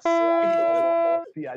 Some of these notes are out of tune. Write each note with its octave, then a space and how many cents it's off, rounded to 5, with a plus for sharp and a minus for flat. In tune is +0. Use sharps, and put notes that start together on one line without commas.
E4 +30